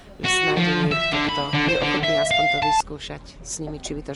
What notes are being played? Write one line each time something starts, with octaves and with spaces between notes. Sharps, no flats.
F#4
F3
E5
D3
B5
D3
C5
D3
E5
F5
A5